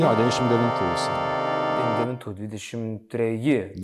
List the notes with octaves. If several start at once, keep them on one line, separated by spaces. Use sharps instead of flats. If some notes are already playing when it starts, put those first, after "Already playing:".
C3 D#3 D#4 A4 D5 F5